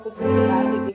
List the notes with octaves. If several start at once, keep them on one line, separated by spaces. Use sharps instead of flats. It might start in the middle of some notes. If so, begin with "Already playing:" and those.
G2 F#3 A3 C4